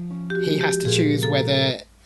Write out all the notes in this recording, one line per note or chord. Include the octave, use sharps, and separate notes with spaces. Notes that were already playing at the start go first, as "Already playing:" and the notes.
Already playing: F3
C#4
G4
F#4
G#3
G4
A#2 G#4
A#3 A4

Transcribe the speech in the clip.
he has to choose whether